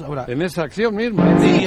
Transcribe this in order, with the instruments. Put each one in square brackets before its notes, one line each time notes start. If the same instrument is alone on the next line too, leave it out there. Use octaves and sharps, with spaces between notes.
[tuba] G1 [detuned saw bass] F3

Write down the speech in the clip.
Ahora, En esa acción misma, ahí Sí, mismo.